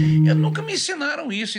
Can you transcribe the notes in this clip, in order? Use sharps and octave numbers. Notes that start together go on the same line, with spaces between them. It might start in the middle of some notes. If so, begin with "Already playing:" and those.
Already playing: D#3